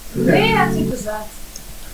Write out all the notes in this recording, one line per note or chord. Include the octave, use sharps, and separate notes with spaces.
C#3 F#3 A3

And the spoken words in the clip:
Nee, dat is niet